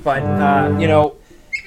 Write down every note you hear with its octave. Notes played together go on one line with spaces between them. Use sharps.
G2 D3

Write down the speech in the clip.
But uh, you know,